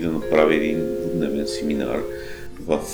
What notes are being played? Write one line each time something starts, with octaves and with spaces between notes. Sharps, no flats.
F4 G#4 C5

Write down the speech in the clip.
да направи един двудневен семинар в